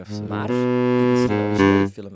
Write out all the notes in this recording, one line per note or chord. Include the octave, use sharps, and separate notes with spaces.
G#2
G#2
B2
G#2
G2